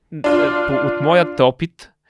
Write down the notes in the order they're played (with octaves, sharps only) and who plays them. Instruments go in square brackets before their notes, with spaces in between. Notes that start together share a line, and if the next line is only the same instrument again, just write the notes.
[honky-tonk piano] D4 F4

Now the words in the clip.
по, от моят опит,